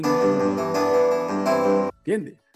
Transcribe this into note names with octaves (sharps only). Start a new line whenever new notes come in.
E3 B3 D4
G2
G2
E3
E3 B3 D4
E3
E3
G2
E3 C4 E4
G2